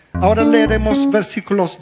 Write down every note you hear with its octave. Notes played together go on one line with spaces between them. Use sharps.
F2
D4
B1
C#4